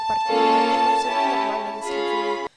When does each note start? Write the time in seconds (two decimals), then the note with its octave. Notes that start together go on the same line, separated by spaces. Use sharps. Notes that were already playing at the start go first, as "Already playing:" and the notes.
Already playing: A5
0.27 A#3 C#4 F4 A4
1.05 C#4 E4 G4
1.83 C#4 F4 G#4 B5